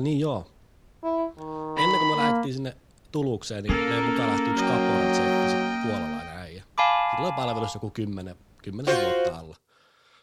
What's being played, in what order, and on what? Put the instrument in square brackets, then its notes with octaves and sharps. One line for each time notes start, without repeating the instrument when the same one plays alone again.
[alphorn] E4
D#3
[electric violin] B5
[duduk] A#3
[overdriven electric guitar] A#3 [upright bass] C#4 [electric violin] A4
[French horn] F#3 [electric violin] D#5 G5
[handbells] F5 G#5 A5 B5 D6
[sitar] F4 F#4 C5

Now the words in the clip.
niin joo. Ennen kuin me lähdettiin sinne Tulukseen, niin meidän mukaan lähti yksi Caporal Zeffi, se puolalainen äijä. Sillä oli palvelus joku kymmenen, kymmenisen vuotta alla.